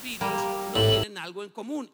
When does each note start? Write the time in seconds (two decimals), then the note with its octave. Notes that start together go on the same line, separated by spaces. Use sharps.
0.21 G3 A#3
0.76 G#1 A2 F#7